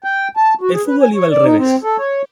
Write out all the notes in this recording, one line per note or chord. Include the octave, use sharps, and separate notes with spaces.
G5
A5
F#4
G#4
B4
G#5
C#5
D5
D#4
C4
A4
C#5